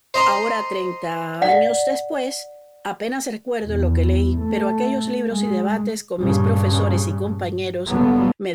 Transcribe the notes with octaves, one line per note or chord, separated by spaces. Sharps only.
C5 D#5 A#5 C6
D5 F#5
E2
A3
G#3
G2 A#2 C#3
G#1 D3 F#3 G3 A#3 B3